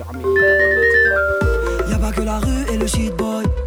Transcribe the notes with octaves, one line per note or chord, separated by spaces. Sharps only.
G4
A6
D5
A6
G4 A#6
A6
A#4
A#6
G4 A6
G6
D5
F6
G4
A#4
F4